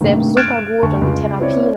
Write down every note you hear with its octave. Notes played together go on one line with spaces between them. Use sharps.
G2 C3 D#3 A3 A#3
F6 F#6 G#6 A6 D7 E7
D2 A5 C#6
C#2
C4 E4 C#5 D5